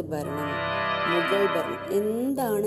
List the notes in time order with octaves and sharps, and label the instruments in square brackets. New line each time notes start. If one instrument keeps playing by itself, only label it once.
[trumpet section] D4 E4 F4 B4 D5 D#5